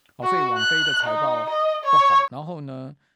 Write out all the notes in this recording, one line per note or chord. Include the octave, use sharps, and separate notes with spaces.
F#4
F#6
D#4
D#5
C#5